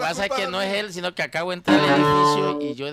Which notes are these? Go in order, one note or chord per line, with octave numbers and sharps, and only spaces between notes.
G2
D3
C#3
D3